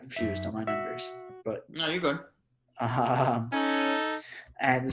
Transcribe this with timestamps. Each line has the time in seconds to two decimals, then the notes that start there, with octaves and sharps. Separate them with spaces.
0.16 F#2 D#4 E5
0.67 F#4 E5
3.53 C#4 D#4 A4